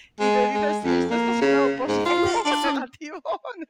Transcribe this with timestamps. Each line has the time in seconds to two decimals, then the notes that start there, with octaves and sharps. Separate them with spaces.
0.20 G#3
0.54 G#3
0.84 F2
1.10 A#3
1.41 C#3
1.88 G#2
2.05 F4
2.45 D4